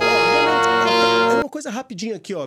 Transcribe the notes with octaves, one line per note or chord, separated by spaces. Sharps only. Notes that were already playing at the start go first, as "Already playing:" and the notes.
Already playing: A#2 F#3 A#3 G#4
F#4
F4